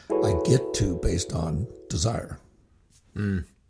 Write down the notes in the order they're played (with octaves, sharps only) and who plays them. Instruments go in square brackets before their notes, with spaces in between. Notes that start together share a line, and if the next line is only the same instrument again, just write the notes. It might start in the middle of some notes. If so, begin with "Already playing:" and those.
[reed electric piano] E4 F#4 G#4 A4 B4 C#5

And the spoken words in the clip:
I get to based on desire. Mm.